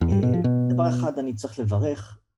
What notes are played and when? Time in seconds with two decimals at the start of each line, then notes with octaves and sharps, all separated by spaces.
0.01 E2
0.12 G3
0.23 B2
0.34 F3
0.44 B2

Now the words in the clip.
דבר אחד אני צריך לברך,